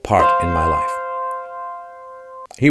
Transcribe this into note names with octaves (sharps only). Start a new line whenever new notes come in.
C5 F5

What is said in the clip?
part in my life. He